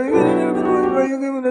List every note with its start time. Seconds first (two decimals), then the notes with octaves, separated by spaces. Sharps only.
0.08 A4
0.13 B2 F#3 B3 D4 G4
0.55 G4
0.65 F#4
0.83 G4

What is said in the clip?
yu'minuna bil ghaibi wa yuqimuna